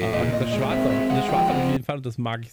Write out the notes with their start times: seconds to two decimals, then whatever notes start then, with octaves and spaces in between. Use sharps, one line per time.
0.13 A#2 D#5
0.33 A#2 D#5
0.51 G#3 D#5
0.70 C4 E5
0.90 G#3 E5
1.10 G#3 F#5
1.28 F3 G5
1.48 C4 F#5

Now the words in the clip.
Äh, das Schwarze auf, das Schwarze habe ich auf jeden Fall und das mag ich